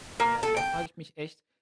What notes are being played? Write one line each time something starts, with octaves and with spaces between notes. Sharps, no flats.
A#3
A4
G5